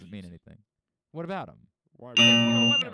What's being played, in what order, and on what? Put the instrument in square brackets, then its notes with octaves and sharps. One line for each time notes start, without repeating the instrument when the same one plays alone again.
[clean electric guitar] B1 A#2 D5 [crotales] F7